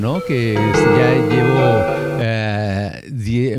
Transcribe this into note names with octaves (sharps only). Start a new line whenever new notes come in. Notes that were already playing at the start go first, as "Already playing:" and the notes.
B4
D3 G3 F4 F6
E3 D#4 A4 A#4 A#5
D#3 E4 A4 D#7
B3 B4 C#5 G5
D3 E4 C5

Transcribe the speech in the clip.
¿no? Que ya llevo eh,